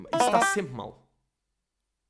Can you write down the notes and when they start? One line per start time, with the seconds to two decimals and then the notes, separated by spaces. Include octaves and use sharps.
0.13 E4
0.20 B3
0.27 G#3
0.35 A#3
0.42 G4